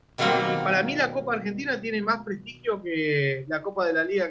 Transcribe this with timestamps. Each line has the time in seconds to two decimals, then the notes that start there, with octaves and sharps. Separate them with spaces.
0.18 B2 D#3 F#3 G3 A#3 C4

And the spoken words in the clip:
Y para mí la Copa Argentina tiene más prestigio que la Copa de la Liga